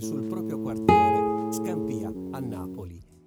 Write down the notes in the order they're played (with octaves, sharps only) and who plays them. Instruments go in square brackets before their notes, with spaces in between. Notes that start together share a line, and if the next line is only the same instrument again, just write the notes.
[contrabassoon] A2
[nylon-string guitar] G#4
[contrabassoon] F#2